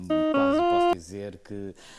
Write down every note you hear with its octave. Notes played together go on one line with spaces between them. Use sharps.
D#4
C#4
D#4
F4